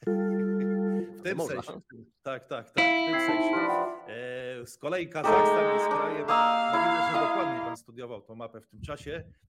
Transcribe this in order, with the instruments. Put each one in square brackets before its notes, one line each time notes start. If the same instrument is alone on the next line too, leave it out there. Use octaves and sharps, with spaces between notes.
[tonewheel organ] G3 F4 A4
[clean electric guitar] E4 [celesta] F5
[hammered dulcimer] C3 [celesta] E6 G#6 C7
[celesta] D#4 E5 A5
[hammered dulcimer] E3 F3 D4 [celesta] G4 C6 F6
[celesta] F#5 G5
[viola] G#3 [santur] A3 D#4 G4
[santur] D4
[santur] A#3 D#5 E6 [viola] F5
[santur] E4
E4 D#5 D#6